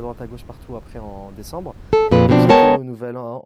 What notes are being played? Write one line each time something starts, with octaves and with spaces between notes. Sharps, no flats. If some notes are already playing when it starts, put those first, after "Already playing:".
A4
F2 A#2 G#3 B4
B2 F3 C4 D4
G#3 B3 A#4 C#5 G5 A5